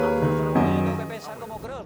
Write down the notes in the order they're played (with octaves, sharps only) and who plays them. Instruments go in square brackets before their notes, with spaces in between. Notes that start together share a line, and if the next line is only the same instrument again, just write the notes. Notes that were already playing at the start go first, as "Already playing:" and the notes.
Already playing: [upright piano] D#2 A#3 [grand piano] G#4 A#4 B4 C#5
[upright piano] D#3
[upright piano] F#2 [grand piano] D#5